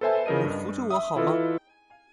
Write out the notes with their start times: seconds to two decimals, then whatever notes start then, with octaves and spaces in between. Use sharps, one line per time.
0.01 A4 B4 C5 E5 G#5 A5
0.26 C#3 F3 A#4 D#5 D#7
0.44 G2
0.90 E5 D#6
1.16 E3 E4 F4 A4 B4 D#5